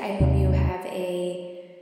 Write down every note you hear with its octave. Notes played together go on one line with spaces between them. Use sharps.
D#2 C3 D#3